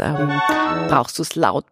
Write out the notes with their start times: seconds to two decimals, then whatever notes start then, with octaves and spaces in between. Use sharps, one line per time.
0.14 C#3 C#5 F#5
0.28 F#5 A5 C#6
0.49 D#4
0.65 E2 E6